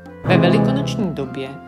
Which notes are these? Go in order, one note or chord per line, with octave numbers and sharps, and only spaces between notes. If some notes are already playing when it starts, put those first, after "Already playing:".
C3 E3 G#3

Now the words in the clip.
Ve velikonoční době